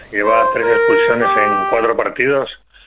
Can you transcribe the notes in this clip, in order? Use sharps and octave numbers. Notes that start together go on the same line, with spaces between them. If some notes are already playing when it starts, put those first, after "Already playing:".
C5
A#4
G4